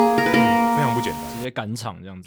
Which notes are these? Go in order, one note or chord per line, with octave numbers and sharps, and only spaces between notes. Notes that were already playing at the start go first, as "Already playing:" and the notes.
Already playing: A#3 G#4
A#4
B4
A#3 A#4